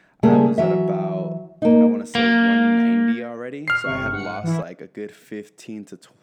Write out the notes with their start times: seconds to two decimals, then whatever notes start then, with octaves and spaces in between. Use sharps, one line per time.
0.23 C#3 G3 A3 A#3 G#4
0.58 E3 F#3 E5
1.62 A#3 D#4
2.15 A#3
3.68 F6 C7
3.84 G1 C3 C#6
4.13 G#2 F#5 C#7
4.44 E3 E4